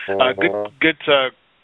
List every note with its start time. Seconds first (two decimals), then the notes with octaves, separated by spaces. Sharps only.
0.08 G2
0.37 G2
0.53 G#2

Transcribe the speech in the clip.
Uh, good good uh,